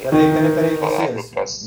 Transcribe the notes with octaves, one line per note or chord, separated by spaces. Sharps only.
D#3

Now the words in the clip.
Peraí, peraí, peraí, Messias.